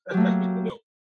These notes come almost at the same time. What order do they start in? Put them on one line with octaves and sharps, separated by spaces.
G4 F#3 A3 A#3